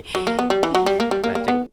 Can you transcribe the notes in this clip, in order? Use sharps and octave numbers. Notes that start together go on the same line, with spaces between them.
F#3
A#3
B3
G3
E3
F#3
G3
A#3
G3
A#3
A#3
B3